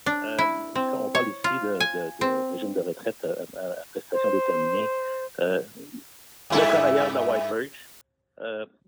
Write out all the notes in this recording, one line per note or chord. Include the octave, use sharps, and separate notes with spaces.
D4
E4
C4
C#5
F4
G#5
C4
C5
G2 E4 A4